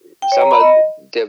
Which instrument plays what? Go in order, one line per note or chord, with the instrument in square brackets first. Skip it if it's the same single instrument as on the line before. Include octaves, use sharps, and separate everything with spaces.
[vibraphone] G5
C#5
A#5
B5
D#5